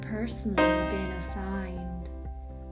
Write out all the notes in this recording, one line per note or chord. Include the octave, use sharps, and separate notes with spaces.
D#4 C5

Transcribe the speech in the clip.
personally been assigned.